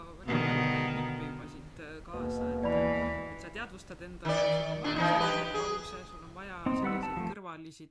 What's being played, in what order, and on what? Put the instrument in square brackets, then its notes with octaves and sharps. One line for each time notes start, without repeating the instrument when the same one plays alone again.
[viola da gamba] B2 D3 D#3
[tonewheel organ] D#2 G#3 A#3 [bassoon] B2
[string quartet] E3 [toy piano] D5 B5
[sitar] D#3 D5
A#2 D4
E3 G3 D#4
G4 B4
G#4
[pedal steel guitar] C4 D#4
G3 B4 F#5 E6
A5
F3 A3